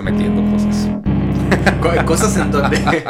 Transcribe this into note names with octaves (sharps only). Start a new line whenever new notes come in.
E1 G#3
C2 G2 D3 F3